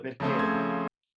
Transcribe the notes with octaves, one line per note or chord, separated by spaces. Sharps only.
C#3 F3 A3 C4
G#6